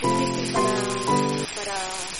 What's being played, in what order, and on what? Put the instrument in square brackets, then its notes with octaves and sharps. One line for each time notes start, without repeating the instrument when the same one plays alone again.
[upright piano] C3 F3 A3 B5
B2 G3 B3 C6
D3 G3 B3 B5